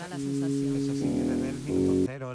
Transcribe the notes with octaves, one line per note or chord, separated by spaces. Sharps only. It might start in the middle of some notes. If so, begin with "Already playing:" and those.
C#3
E1
F#1 F#2